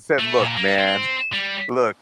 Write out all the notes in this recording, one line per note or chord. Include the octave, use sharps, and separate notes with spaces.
A3
A#2
A#3
C4
G3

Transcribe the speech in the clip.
said, "Look, man, look,